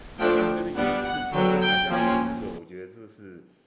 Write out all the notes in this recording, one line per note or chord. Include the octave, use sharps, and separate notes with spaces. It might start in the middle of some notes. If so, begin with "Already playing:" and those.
F3 A3 D4 G5
G3 B3 D4 F#5
F#5
D3 F#3 B3 G5
G5
F3 A#3 C#4 G5